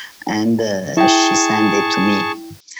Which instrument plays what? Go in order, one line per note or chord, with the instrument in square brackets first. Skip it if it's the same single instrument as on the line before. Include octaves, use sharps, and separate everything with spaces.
[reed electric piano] E4 G5 [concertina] G#4 A5 C#6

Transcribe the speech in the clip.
and uh, she sent it to me.